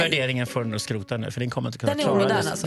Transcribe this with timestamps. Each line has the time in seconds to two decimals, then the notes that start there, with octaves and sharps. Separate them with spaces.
0.46 C#4 C#5
2.01 G3 G#3 D4 F4 G4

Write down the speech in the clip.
värderingen får du nog skrota nu för den kommer inte kunna Den klara omodern, det. alltså.